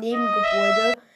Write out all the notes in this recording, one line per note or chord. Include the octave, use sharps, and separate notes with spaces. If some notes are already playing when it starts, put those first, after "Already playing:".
D#5
E5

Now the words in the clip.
Nebengebäude.